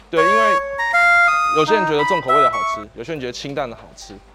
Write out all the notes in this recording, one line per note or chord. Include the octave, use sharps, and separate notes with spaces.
C#5
A#5
F5
D#6
D#4
B5
E5
C#6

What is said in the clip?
对，因为有些人觉得重口味的好吃，有些人觉得清淡的好吃。